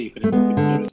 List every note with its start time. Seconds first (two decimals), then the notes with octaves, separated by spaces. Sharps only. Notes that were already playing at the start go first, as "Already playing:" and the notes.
0.24 A3
0.32 G#3 B3
0.57 D3